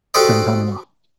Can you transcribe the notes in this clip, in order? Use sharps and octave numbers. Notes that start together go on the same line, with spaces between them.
F#4 G4 A4 C5 D5 D#5